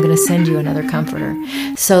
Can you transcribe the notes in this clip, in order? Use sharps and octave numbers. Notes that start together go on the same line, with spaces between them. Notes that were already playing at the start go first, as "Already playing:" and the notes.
Already playing: G4
C#4
D#4
F4
C#4
C4
A#3
C4
D#4
C4
C#4